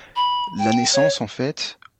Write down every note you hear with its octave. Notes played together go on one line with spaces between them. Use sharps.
B5
G5
C#5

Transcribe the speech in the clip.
La naissance, en fait,